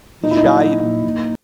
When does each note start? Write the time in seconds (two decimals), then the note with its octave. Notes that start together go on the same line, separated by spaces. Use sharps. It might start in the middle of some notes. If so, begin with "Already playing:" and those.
0.23 A#2 D#4
0.31 E4
0.37 D#4
0.43 F#3
0.64 F#3
0.83 A#2
1.03 A#2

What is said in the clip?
de Jairo.